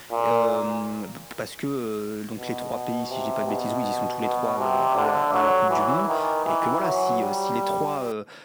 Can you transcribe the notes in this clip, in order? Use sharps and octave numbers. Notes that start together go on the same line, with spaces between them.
A#2
B2
C3
B2
B2
C3
D3
F#3
E3
D#3
E3
F#3
G3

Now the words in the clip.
euh, parce que euh, donc les trois pays, si je dis pas de bêtises, oui, ils sont tous les trois à la, Coupe du Monde, et que voilà, si, si les trois,